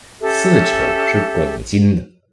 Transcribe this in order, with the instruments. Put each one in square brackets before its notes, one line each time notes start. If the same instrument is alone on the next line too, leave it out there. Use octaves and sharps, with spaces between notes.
[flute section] C#4 G4 A4 E5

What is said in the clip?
巳丑是拱金的，